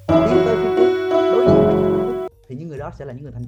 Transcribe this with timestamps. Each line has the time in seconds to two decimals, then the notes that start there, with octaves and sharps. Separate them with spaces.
0.08 F#1 F#2 E3 E4
0.31 F#4
0.77 F#4
1.11 E4
1.46 F#1 F#2 C#3 E3 G#3